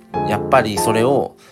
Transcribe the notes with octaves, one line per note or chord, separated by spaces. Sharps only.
F2 D3 G#3 G#5
G#2 F3 G#3 A5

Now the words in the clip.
やっぱりそれを